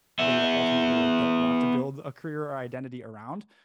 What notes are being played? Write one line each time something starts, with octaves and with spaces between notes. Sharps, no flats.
B3 E5